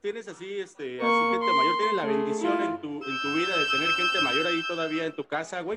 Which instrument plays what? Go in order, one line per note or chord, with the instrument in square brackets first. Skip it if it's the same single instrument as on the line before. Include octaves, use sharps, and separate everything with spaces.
[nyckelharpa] A#3 C#6
C6
A3 G#4
E4 F4
[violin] E6 G6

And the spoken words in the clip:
¿Tienes así, este, así gente mayor? ¿Tienes la bendición en tu, en tu vida de tener gente mayor ahí todavía en tu casa, güey?